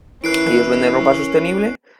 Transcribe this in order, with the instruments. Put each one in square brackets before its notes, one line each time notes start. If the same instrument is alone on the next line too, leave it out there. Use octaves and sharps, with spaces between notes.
[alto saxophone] E3 [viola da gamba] C#4 [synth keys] E4 A#4 [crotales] F#6 C7 D7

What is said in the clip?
Ellos venden ropa sostenible